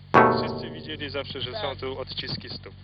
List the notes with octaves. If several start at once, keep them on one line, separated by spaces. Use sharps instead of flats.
D#2 B2 D#3 A3